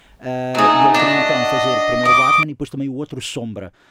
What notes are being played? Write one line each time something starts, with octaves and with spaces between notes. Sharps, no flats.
F#3 A3 D#4 G#4
D4 F#4 D#5
D#5 D6